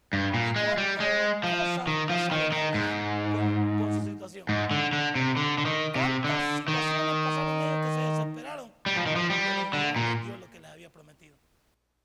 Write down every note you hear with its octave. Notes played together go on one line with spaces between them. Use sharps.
G2
A#2
G#3
G3
G#3
F3
D#3
F3
D#3
D#3
G#2
G#2
D3
D3
C3
D3
D3
D#3
C3
D3
D#3
G3
F3
D#3
F3
G3
D3
A#2